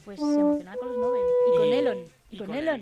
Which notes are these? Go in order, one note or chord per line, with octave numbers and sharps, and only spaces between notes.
D4
B4